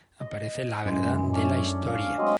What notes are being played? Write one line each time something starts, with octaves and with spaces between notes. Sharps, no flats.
D#5
F#2 E3 G#3
A3 C#4 D4
F5
F#3 G#3 C4 D#5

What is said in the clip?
aparece la verdad de la historia.